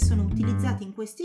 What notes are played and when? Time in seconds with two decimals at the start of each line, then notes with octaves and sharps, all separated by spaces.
0.02 F2
0.31 A2
0.43 G2